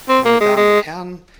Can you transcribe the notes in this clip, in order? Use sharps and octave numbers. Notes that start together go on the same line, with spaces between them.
C4
A#3
G#3
G#3